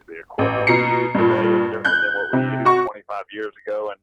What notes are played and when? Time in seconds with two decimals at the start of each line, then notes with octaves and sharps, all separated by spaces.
0.39 A1
0.67 B2 A#5 C7 C#7
1.15 G2 A#2
1.85 F#6 G6
2.33 C3
2.65 F#4 C#6